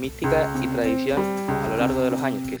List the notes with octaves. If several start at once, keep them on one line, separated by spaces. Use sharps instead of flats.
C#2
C3
C4
G3
C#2
C3
C3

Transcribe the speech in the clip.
mística y tradición a lo largo de los años que